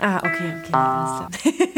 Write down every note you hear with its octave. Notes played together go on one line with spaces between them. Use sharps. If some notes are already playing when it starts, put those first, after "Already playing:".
E4
C3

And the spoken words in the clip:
Ah, okay, okay, ja, alles klar.